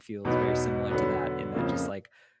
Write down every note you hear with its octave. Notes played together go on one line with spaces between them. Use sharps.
E2 B2 F#3 B3 D#4
D3 F#3 B3
F2 C#3 F3 A#3